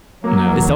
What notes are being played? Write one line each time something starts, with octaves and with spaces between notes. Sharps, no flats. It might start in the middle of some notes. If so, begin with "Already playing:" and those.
F#3 A#3